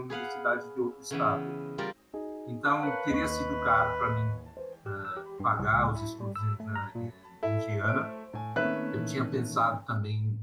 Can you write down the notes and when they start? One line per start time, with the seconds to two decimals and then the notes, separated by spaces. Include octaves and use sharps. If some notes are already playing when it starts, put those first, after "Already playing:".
0.10 G#4 B4 F5 F#5
1.11 C#3 E3 B3
1.78 G3 F4 A#4 D5
2.13 D#4 F#4 G#4
2.65 F5 A5 C#6
2.83 A#4 B4 C#5 A#5 F#6 C#7
3.10 D#2 D#5 C#6
4.57 B4 C5
4.86 G4
5.05 E6
5.17 G4
5.40 G2
5.59 C2
5.71 C#2
5.96 E4
6.20 G3
6.36 E6
6.60 A3
6.76 A#5
6.95 A#2
7.43 E4 A4
7.84 A3 C5 D7
8.33 A2 G#5
8.56 D#3 A3 A#3 C4 C#4 B4 E5 F#6
8.94 A#2 E3 A#3